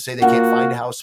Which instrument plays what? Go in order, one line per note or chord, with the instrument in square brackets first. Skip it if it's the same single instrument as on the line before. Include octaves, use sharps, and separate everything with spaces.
[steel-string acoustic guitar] A#2 [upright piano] A#3 [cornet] F#4 [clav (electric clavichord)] F#5